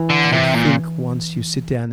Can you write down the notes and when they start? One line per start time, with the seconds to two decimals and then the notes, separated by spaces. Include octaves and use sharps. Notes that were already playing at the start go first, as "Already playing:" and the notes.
Already playing: E3
0.10 D3
0.32 C3
0.55 A#2